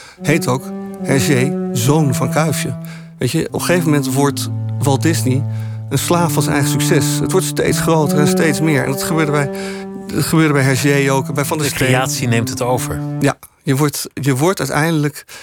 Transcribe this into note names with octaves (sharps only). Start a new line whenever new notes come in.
F#3
G3
F#3
E3
C3
A2
D3
E3
F#3
G3
E3
D3
C3
D3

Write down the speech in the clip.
heet ook Hergé, zoon van Kuifje. Weet je, op een gegeven moment wordt Walt Disney een slaaf van zijn eigen succes. Het wordt steeds groter en steeds meer. En dat gebeurde bij, dat gebeurde bij Hergé ook, bij Van der De Steen. creatie neemt het over. Ja, je wordt, je wordt uiteindelijk.